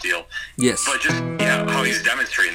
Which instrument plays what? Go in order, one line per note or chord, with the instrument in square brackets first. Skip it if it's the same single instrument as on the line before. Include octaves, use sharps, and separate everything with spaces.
[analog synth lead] D6
[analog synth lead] B2 [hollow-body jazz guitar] E3
[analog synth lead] E3 [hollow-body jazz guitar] G#3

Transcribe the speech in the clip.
deal, yes. but just yeah, how he's demonstrating